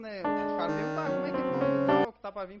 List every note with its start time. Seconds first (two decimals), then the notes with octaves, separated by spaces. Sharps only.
0.24 G#3 D4
0.66 D#3
1.06 F#3 C#4
1.34 C4
1.48 C#3
1.61 C#4
1.89 G3 D4